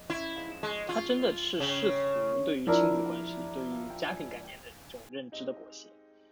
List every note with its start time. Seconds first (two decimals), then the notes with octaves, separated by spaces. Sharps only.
0.10 E4
0.63 G#3
0.89 F4
1.60 C#3
2.67 F3 D4 E4 A#4 D5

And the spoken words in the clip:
它真的是世俗对于亲子关系、对于家庭概念的一种认知的裹挟。